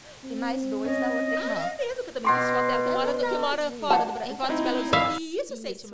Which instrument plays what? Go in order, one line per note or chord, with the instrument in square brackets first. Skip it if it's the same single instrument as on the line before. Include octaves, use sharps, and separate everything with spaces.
[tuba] C4
[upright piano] C#4 [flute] D#5
[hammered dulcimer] B2 C6 D6
[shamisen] F#5 A5
[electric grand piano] C4 D#4 E4
[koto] E5 F5 [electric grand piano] B5 F6